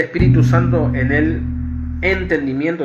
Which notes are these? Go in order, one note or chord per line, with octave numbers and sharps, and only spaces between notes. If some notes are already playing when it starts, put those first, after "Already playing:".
D#1 B2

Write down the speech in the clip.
Espíritu Santo en el entendimiento,